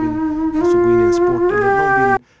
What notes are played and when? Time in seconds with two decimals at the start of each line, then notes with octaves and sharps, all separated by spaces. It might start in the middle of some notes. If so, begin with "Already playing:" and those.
Already playing: D#4
0.53 D#4
0.61 F4
1.50 G#4
1.62 G4